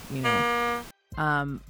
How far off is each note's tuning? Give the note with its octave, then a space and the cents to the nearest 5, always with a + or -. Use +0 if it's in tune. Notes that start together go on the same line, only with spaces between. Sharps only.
A#3 +35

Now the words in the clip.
you know um,